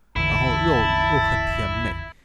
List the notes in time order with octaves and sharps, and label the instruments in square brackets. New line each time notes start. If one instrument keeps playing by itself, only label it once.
[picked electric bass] A1 E2 D3 [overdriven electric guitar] E4 [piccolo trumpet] A5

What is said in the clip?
然后肉又很甜美，